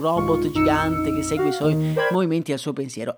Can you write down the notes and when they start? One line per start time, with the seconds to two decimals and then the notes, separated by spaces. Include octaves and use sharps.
0.15 C2 G#2 F4 C#6
0.54 A#1 F2 D#4 E6 C#7
1.37 F#4 F5
1.62 D#2 D#3
1.96 A#4 C5 D5 G5 B5 G#6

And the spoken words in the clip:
robot gigante che segue i suoi movimenti e il suo pensiero.